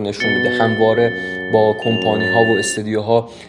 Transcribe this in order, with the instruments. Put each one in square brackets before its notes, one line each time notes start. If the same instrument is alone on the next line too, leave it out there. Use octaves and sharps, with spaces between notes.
[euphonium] B2 [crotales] A6 C#7 G7
[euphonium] F#2
[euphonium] F#2 [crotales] F7
[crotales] A6